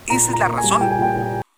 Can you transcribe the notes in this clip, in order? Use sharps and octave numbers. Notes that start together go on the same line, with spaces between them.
A#2 A#5
A#2
A#5
A#3
G#5
G3
A#2 G5
G#5
A#2 G5
A#2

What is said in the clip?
Esa es la razón.